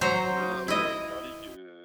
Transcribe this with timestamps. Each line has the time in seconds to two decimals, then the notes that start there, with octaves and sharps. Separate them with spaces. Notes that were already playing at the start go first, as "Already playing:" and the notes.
0.01 F#3 C5 A#5
0.68 E4 D#5